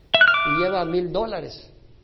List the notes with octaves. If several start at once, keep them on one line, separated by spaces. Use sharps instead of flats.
E5
F#6
F6
D6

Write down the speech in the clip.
y lleva mil dólares.